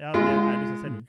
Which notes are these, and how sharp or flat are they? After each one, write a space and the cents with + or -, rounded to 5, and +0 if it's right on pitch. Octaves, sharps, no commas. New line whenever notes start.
G#3 +0 F4 -30